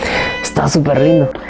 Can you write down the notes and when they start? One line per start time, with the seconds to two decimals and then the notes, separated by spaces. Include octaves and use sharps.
0.14 B4
0.94 C5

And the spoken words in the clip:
Está súper lindo.